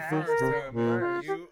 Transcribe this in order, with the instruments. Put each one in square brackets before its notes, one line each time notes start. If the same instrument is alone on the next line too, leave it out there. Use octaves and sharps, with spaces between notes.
[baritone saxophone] D#3
[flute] A#4
[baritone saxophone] C3
A#2
[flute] F4
G4